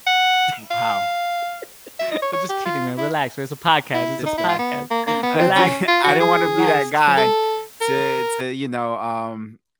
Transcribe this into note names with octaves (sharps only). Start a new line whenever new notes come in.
F#5
F5
E5
D#5
C#5
C#5
G4
F4
E4
E4
D#4
E4
F4
B3
A#3
A#3
B3
C4
C#4
F4
F#4
G#4
A4
A#4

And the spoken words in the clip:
how I'm just kidding, man. Relax. man. It's a podcast. It's This a guy. podcast. I Relax, didn't- I didn't want to be that guy. To to you know um